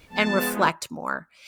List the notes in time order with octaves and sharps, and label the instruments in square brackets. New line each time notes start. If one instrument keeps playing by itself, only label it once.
[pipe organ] F3 G#3 B3 A5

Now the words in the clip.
and reflect more.